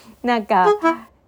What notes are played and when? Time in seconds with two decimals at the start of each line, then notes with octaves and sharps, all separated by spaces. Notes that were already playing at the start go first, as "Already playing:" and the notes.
0.66 G#4
0.84 E4